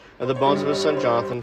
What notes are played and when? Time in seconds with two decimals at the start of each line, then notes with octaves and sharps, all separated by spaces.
0.25 C5
0.36 C#5
0.46 G2 G3 D#5
0.72 C#5
0.97 C5